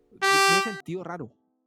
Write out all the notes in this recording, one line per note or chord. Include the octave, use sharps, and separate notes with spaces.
G4